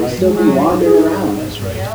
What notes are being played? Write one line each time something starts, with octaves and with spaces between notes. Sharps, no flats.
F#3
G#3
G#3
F#3
D#4
A4
G#4
D#4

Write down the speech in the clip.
We'd Right. still be Right. wandering around. That's right.